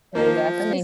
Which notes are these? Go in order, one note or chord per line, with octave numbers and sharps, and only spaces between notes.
F3 A#3